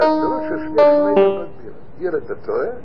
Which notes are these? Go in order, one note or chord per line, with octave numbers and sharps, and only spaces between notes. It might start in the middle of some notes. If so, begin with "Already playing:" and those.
D#4
D4
G3